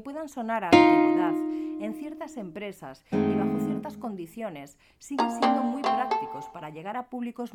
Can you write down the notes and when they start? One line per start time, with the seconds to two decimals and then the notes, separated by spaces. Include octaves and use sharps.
0.73 D#4 F4
3.12 F#2 D#3 G#3 A3 C4 D#4
5.19 A#3 F4 A#5
5.42 A#3 C4 D4
5.84 A3 C4
6.11 A4